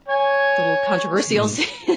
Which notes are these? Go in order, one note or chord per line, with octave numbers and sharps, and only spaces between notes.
C#5 G#5